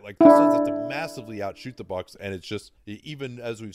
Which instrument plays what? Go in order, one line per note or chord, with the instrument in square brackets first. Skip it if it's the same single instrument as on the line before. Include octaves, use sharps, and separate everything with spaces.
[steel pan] D4 E4